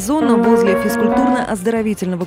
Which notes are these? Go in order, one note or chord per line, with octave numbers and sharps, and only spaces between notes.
A#3
A#4
C#5
A#3
B3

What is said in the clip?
зона возле физкультурно-оздоровительного